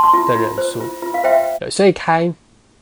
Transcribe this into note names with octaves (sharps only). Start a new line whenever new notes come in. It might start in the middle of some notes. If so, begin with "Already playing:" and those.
Already playing: A5 C6
F4
F4
C5
F4
F4
F5
C5 E5 G5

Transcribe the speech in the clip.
的人数？对，所以开